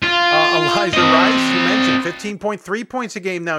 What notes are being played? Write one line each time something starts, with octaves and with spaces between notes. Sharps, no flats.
F4
C4 D#5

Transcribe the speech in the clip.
Uh, Elijah Rice, you mentioned 15.3 points a game now.